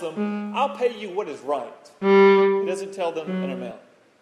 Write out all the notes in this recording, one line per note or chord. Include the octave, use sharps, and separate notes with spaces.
G#3
G3
F#3